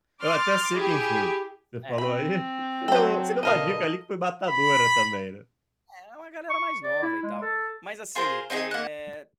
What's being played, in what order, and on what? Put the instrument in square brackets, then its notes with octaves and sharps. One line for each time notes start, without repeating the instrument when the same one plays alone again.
[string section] C6 D6 F6 A6
E4 G4 G#4
[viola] C4 [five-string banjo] B5
[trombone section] F#3 [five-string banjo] A4 C5 [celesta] G5
[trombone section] B2 D3 [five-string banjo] A4 A#4 F5 [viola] D#5 [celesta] D#7
[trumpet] B5
[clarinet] C#6
D5
E4
G#3
A4
[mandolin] F4 G#4 A#4 C5
C4 D#4 G4 G#4
A#3 F#5